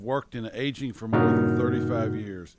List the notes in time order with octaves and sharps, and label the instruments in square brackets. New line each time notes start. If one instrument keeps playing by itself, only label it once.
[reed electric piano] G2 A#2 C#3 D#4 F#4 F6